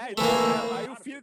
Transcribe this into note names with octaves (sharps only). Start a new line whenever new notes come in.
E3 A3 A#3